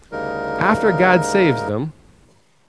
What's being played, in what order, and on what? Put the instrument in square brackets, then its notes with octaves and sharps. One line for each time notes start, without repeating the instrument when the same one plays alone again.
[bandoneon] D2 C#3 G3 D#4 A#4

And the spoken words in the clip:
After God saves them,